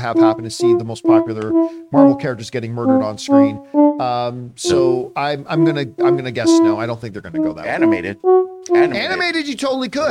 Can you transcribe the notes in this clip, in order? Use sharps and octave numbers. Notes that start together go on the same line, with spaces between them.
E4
F4
E4
E4
C#4
C4
C#4
D4
F4
E4
F4
E4
D#4
E4
F#4
F4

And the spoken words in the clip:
have happen is see the most popular Marvel characters getting murdered on screen. Um, so I'm I'm gonna I'm gonna guess no. I don't think they're gonna go that way. Animated. Animated. Animated, you totally could.